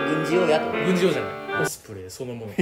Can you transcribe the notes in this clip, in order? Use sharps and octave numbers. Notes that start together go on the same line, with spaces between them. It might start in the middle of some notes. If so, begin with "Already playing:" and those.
Already playing: D3 F3 A#3 C#4 G4
A2 G3 A#3
E2 C#3 F3 A3
D3 A3 D4 G4
C#3 G3 D4 G4